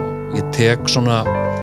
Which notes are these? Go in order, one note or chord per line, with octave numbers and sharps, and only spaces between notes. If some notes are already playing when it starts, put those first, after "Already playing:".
Already playing: G1 A4
D3
G1
G2 C5
D5
C5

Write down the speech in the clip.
ég tek svona